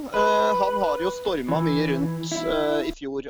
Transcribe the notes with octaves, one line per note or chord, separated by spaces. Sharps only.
B4
E3
E4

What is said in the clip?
Uh, han har jo storma mye rundt uh, i fjor.